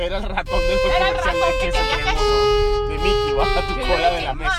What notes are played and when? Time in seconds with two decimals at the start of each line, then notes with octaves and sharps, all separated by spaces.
0.48 C5
1.32 C5
1.74 A4
2.16 G#4
2.99 G#4
3.41 G4
3.83 F#4